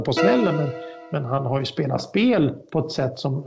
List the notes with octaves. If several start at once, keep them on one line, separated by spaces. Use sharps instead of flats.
E4 B4 E5 F5